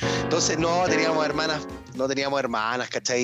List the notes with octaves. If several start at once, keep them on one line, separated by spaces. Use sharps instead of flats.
B2 F3 A3 A#3 C#4 G4
F#3 A3 C4 C#4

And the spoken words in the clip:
Entonces, no teníamos hermanas, no teníamos hermanas, ¿cachai?